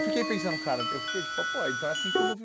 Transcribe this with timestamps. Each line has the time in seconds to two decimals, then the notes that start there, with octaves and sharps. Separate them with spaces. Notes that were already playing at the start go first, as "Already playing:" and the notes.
Already playing: D#4 B6
0.21 C#6
0.51 B6
0.80 E6
1.08 F#6
1.38 F#6
1.66 F#6
1.95 F#7
2.15 F#4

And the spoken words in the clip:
fiquei pensando, cara, eu fiquei tipo, pô, então é assim que o Luffy